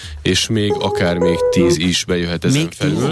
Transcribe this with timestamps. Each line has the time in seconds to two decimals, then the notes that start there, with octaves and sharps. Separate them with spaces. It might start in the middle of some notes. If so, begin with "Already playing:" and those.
0.70 G#4
1.21 B4
1.58 F3